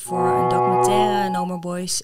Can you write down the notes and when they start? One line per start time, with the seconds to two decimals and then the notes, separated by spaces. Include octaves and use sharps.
0.08 B2 G#5